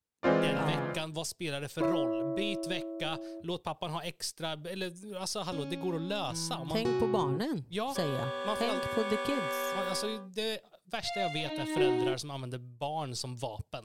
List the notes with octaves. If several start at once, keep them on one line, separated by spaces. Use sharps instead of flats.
E3 G#3 C4 F4 D5
E4 C#5 E5
C#4
E3
A2 C3 F#4 G#5
B3 G4 C#5
F5
D#4
F#4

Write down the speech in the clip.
den Ja. veckan, vad spelar det för roll? Byt vecka, låt pappan ha extra, eller alltså hallå, det går att lösa. Man, Tänk på barnen, Ja, säger jag. man Tänk allt- på the kids. Man- Alltså, det värsta jag vet är föräldrar som använder barn som vapen.